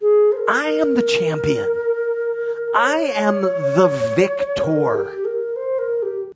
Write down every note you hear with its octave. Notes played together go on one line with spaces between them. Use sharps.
G#4
C5
A#4
A#4
C#5
A#4
G4
A#4
C5
A#4
G4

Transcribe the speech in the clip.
I am the champion. I am the victor.